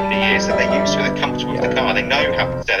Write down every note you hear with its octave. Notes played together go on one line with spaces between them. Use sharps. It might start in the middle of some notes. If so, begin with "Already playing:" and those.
Already playing: G3 A5
G3
G5
F2
G3 E5
G3 E5
D5
D3
B3
B2
B2
B1 B4
B3
B1
F2 C5
C3